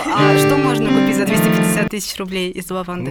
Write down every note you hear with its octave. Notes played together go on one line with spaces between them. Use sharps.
D3 G4
G3 C4
D#3 F3 A3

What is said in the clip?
А что можно купить за 250 тысяч рублей из лаванды?